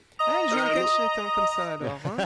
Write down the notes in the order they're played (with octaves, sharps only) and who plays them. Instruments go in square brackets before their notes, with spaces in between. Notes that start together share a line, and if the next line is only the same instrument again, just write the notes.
[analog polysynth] D#5 A#5 [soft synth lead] D#6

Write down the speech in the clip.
Ah, elle joue Euh, en cachette, hein, comme ça alors. hein.